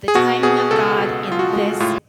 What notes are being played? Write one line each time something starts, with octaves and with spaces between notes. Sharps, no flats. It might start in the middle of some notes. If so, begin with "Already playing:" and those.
G#4
B2 F#4
B2 G#4
C#2 A4
B2
C#2
F4
F#4
G#3
A2 F4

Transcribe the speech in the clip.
the timing of God in this